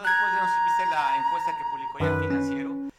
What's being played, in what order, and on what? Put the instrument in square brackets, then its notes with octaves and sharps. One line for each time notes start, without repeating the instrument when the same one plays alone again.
[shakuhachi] A#5 [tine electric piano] F#6 G#6
[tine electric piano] F#2 D#3 [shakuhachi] B4
[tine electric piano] C#4